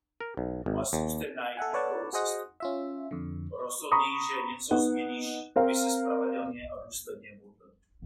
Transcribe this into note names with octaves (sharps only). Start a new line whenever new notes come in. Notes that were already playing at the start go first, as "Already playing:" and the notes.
A#4
B1
G#1
D#2
A4 E5 F#5 G#5
A4 B4 C#5 D5 F#5 A5
F#4 G#4 C5 D#5 F#5
C#4 F4 E5
F2 D3
A#5 B5 C#6 D#6
B3 D#4 F#5
C4 A#4 F5